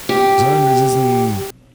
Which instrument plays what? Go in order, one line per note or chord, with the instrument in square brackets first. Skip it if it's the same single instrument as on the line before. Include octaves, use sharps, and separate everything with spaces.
[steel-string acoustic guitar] G4